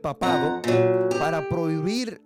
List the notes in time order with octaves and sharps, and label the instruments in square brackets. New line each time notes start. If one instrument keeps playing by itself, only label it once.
[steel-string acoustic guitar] F2 F#5 A#5
A#2 F#3
G4